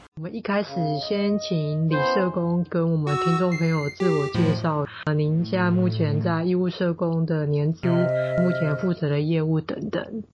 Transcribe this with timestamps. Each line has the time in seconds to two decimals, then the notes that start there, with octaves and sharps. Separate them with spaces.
0.65 C#3
1.01 D#5
1.92 B3 C#4 E4 C5
3.07 F#4 E6
3.52 C7
4.00 G4
4.35 A2 F3
5.14 A2
7.83 C3 D#5 E5 F6